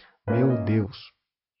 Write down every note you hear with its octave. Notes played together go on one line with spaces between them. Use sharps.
A#2 A#3 C#4 E4 B4
C#5
D#5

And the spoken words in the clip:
meu Deus